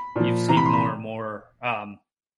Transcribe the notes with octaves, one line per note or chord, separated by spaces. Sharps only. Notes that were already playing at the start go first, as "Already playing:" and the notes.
Already playing: B5
A#2 F3
C3 E3 A#5
B5
C6
B5